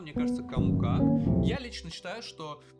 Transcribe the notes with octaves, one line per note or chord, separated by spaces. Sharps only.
B3
D#1 G#1 F#2
D#3 A#3 C#4
B1 F2 A2 C3